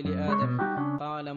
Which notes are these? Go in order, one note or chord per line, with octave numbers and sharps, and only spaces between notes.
F#2
G#3 B4 C#5
B2
G3 D#4 F#4 G4
C#3 C#4 D4